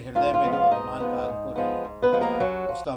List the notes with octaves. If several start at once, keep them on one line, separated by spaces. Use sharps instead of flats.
G#2 F4 F5
F4 F5
F3 G#3 B3
F4 F5
G#2 D#4 D#5
F3 G#3 B3
G#2
F3 G#3 B3
G#2
B3 B4
F3 G#3 B3
A#3 A#4
F#2 F#3 F#4
F3